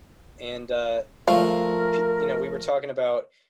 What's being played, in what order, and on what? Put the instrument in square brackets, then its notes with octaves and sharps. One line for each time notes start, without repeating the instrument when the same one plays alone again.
[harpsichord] F3 A3 [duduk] A#4 [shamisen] F5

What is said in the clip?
and uh, you know we were talking about